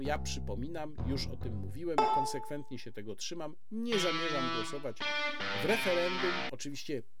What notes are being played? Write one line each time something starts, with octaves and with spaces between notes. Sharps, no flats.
C2
D#1 A1 E2
F#1
A4
E3
D4
G2
C3
C2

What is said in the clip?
Ja przypominam, już o tym mówiłem i konsekwentnie się tego trzymam. Nie zamierzam głosować w referendum. Oczywiście